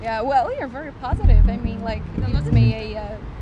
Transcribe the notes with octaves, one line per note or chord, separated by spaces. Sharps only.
C4
E1
G3
G3
E2
G2
D3
A#1